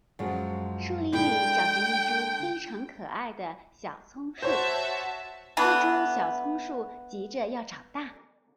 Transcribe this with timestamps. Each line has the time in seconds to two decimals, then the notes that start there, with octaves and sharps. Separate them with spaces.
0.19 F#2 F3 G#3
1.13 D3 G#3 E4 G5
4.42 F#4 C5 C#5 E5 A5
5.57 D3 E3 B3